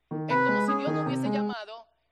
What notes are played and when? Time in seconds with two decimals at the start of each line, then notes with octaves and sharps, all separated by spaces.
0.11 D#3
0.30 C3 B4
0.48 G#3
0.68 C#4 G#4
0.87 D#3
1.06 C3
1.25 G#3